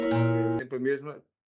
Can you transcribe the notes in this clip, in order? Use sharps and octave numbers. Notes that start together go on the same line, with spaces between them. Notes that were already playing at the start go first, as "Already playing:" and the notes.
Already playing: A#3 E4 A#4 C#5
A#2